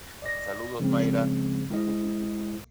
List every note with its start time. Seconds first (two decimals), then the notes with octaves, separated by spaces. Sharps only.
0.22 D5 D#5 A#6
0.80 C#3 F3 G#3 C4
1.70 G#3 E4 C5 D#5